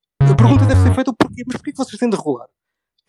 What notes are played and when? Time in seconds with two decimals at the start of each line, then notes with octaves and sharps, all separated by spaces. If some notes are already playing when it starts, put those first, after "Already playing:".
0.21 C#3
0.38 A#2
0.56 G#2
0.74 F#2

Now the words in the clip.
A pergunta e... deve ser feita porquê, mas porquê que vocês têm de regular?